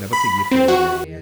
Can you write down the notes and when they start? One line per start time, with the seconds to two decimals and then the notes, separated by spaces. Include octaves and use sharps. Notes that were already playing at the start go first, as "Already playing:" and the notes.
0.13 B5
0.51 C4
0.68 F#4